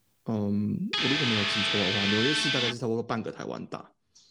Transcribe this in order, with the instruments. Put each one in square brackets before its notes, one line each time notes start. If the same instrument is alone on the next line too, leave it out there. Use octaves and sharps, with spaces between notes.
[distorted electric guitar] A3 G#4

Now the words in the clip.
嗯，我如果没有记错的话，纽约市大概是差不多半个台湾大，